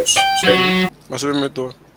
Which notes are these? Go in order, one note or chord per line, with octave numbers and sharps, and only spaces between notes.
G5
F#3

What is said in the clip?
es, sí. Así